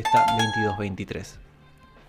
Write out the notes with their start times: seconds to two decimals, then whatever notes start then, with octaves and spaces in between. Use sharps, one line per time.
0.05 A5
0.16 F5
0.28 F5
0.39 G#5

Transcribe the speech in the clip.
esta 22-23.